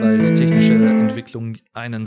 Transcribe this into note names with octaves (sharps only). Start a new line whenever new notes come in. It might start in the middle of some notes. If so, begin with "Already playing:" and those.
Already playing: A3
E3
A3
C4